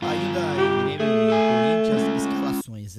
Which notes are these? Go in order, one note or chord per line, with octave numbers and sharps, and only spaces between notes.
G2 F4
G4
A3 G#4
A4 G#5
G#3 C#4